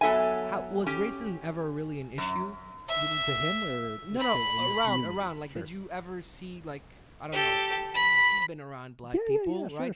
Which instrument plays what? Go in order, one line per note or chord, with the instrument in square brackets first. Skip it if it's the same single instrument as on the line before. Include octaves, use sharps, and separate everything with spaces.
[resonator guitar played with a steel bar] F#3 B3 A4 E5 G#5
C#4 G4
F#2
[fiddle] E5
B5
G4 A4
B5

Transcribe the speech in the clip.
how was racism ever really an issue? You mean to him or No, no, around, around. Like, Sure. did you ever see like I don't know? He, he's been around black Yeah, yeah, people, yeah, sure, right?